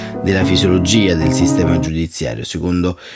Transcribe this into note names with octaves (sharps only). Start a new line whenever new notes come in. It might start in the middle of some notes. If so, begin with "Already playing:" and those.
Already playing: A2 F#3
B3
A2 C#3
D#4
D#4
C3 D#4
C#3
D#4
C3